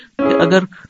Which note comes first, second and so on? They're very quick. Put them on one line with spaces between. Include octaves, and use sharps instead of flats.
C#4 E4 G#4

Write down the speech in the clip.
کہ اگر